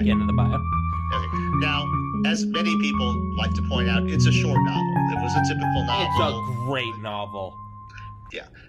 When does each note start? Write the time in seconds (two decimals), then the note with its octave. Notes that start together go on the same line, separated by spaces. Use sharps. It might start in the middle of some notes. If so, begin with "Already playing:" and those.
Already playing: E2 G#3
0.12 E2 C#6
0.32 B2
0.52 E2 D6
0.72 E2 D6
0.93 E2 C#6
1.13 E2 C6
1.33 F3 C#6
1.53 C#3 D6
1.73 F2 C#6
1.93 C#3 D6
2.14 G#3
2.34 G#3
2.54 G#3 D6
2.74 G#3
2.94 E2 C#6
3.14 F#3
3.34 E2
3.55 E2
3.75 F#3
3.95 F#3
4.15 B2
4.35 F#3
4.55 C#3 A#5
4.75 F3 A5
4.96 C#3 G#5
5.16 F#2 F#5
5.36 C#3 G5
5.56 C#3
5.63 G#5
5.76 F2
5.90 B5
5.97 F2
6.17 G#2 C6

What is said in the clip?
Right. and in the bio. Okay. Now, as many people like to point out, it's a short novel. It was a typical novel. It's a great novel. Yeah,